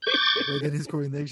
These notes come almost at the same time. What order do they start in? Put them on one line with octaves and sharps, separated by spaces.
G6 C#6 D6 A6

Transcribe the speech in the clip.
va donner Square Enix.